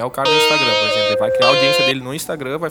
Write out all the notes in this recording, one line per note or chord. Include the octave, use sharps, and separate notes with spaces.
D#4 A#4 C5
C5
D5
C5
G4
F4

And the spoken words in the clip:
É o cara do Instagram, por exemplo, ele vai criar audiência dele no Instagram, vai